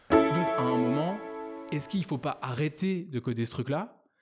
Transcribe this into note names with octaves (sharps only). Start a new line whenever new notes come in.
C#4 E4 A4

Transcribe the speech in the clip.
Donc, à un moment, est-ce qu'il faut pas arrêter de coder ce truc-là